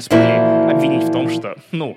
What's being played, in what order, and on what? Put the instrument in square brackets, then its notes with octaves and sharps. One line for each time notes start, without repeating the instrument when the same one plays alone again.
[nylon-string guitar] A#2 E3 F3 A#3 E4 F#4